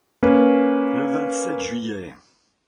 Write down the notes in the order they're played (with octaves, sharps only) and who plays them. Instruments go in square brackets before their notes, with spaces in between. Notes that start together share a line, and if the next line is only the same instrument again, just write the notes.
[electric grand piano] A#3 C#4 B4